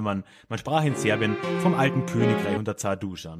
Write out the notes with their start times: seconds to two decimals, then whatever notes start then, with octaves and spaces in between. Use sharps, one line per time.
0.90 D2 A2 C#3 F4 G4
1.43 F3
2.18 G#3 C#4 F#4